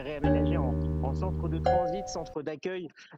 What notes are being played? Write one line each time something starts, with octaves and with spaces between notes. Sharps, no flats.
D#2 D4 C#5
C5 D5 F#5